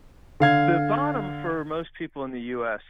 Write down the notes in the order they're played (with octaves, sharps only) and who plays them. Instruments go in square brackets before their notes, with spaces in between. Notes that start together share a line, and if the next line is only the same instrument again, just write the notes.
[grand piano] D3 F5 G#6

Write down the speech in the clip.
The bottom for most people in the U.S.